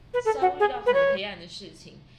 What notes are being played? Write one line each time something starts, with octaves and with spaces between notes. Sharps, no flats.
B4
A4
F#4
G#4
B4
C#5